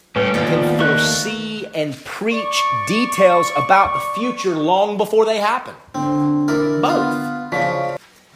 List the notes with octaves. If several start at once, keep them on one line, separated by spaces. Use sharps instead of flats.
A2 G3 A3 C#4 B4
D#2 F3 A3 B3 F4 D5 G5
A3 A#4 C#6 F#6
D5 C#6
D3 C4
E4 A#4 D5
B3 F4
C#3 F3 D5 C#6 B6